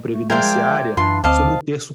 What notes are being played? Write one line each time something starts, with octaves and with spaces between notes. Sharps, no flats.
A3
F3 G#3 A#4 C5 D5 E5 G5 G#6
F#2 E3 D4 F4 B4 C6
D2 C4 C5 D#5 F5 A5 D6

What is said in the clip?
previdenciária sobre o terço